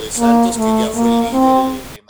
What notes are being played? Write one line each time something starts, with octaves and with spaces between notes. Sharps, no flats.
A#3
A3
A#3
C4